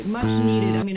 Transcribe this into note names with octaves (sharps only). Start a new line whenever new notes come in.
A2